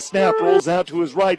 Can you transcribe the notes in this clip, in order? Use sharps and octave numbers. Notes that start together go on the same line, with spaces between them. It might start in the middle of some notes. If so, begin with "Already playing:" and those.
A4
G4